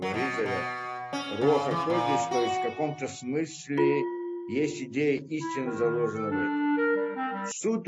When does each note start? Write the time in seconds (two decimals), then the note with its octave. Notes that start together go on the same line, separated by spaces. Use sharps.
0.02 F#3
0.14 B2
0.46 B2
1.13 C#4
1.41 C#3
1.71 E3
1.90 A#2
2.31 F#4
3.78 F4
5.39 E4
5.64 D#3
5.84 D#3
6.13 A4
6.30 D4
6.77 A#4
6.95 G3
7.16 C4
7.32 G3